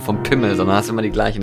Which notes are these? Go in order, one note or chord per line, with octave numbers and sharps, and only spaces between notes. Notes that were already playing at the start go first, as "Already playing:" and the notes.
Already playing: C3
G#2
A#2
D#4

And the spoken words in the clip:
vom Pimmel, sondern hast immer die gleichen